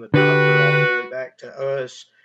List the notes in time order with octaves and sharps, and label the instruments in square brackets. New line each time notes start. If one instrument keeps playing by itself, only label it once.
[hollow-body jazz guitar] D3 G4 [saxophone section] F#4 B4